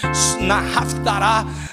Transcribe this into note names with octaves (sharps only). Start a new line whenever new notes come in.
D2 D3 C4 F4 A4 C5
C2 C3
D2 D3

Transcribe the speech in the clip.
na Haftarah